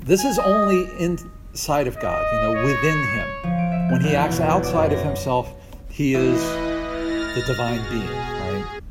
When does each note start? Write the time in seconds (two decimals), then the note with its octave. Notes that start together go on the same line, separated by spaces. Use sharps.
0.19 G#5
0.38 D#5
1.96 D#5
2.54 C#5
3.43 F3
3.59 D7
3.72 E5
3.89 G6
4.04 G#1
4.15 E2
4.31 B2
4.47 F#3
4.63 D5
4.75 F#2
4.89 A#6
6.14 A2 E3 E4 B4 D#5 E5
6.84 F6 A6 A#6
7.68 B2 F#4 G#4